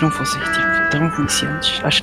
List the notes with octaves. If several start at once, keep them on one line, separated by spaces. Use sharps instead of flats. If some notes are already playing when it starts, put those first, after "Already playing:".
Already playing: D4
E4
A4
D4
C4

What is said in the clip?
não fossem tipo, tão viciantes, acho